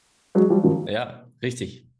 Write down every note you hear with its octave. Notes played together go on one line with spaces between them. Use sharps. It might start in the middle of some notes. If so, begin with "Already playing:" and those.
F#3 G#3
F3 G3
D#3 F3